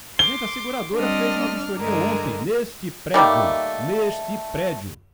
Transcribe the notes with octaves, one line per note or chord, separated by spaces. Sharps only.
C6 D6 G7
G3 C4 D4 D#5 F6
G2 D3 G#3 A#4
D#3 G3 A3 A#3